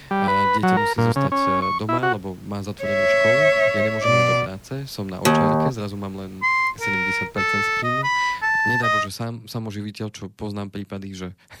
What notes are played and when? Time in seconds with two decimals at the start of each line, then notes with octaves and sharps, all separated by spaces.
0.11 G3
0.28 B4
0.63 F#3
0.77 A#4
0.98 A#2
1.16 C#3
1.32 C#4
1.62 C#6
1.89 E4
2.03 F#4
2.84 C#5 E5
4.03 B2 D5
5.25 D#2
6.43 C6
6.81 A#4
7.37 A4
7.83 D#5
8.04 B5
8.43 A5
8.83 D#5